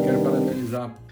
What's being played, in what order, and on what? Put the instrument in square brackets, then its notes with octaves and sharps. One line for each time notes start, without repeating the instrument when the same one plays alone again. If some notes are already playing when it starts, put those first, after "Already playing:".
Already playing: [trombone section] C3 D#3 G3 B3 D4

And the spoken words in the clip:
Quero parabenizar